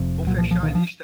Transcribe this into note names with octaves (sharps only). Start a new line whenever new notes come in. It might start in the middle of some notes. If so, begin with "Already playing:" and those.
Already playing: F1 F2 C3
C2 A#2 F#3
F3
F3
D#3
F3